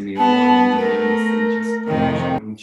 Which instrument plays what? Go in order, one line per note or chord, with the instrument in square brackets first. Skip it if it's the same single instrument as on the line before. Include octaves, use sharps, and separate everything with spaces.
[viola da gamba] B3 [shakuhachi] A5
[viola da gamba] A3 [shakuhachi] A#4
[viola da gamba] F2 C3 D#3